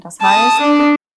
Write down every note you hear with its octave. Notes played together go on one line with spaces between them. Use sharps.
A5 D#6
D4